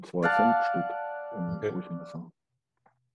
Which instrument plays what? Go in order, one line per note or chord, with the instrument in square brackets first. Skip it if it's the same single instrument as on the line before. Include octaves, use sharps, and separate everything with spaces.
[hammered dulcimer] D5 F5 F#5 A5